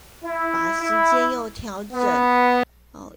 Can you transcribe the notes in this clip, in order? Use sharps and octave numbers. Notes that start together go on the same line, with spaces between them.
E4
E4
B3